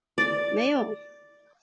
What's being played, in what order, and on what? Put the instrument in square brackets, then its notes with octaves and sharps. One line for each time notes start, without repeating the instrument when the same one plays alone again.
[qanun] D5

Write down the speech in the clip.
没有，